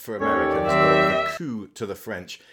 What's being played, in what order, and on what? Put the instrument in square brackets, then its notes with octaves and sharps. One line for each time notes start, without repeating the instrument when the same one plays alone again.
[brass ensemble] D#2 G4 D5 [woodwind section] C#4 A4 C#5
[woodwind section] D#3 F#3 C4 [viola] E5